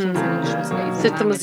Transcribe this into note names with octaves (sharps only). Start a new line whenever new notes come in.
C#3 E3 A3 C4 A#5
C#3 E3 G3 A#3 A#5
B2 F#3 A#3
D3 G3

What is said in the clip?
kimsenin düşmesine izin Sırtımızı vermedik.